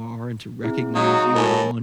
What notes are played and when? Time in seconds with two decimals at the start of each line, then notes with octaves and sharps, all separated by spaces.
0.63 C4 E4 G#4
0.95 F#3 G#3 D#4 F#4 F5
1.35 A2 A#4 G#5 A5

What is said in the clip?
are and to recognize you are the one